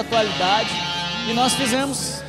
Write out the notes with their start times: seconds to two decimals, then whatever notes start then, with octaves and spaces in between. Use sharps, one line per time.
0.13 D#3
0.28 C#3
0.41 C#3
0.56 F3
0.72 F3
1.58 G3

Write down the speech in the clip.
atualidade. E nós fizemos